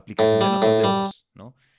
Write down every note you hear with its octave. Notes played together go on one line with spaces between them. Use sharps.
A2
G3
A2
G3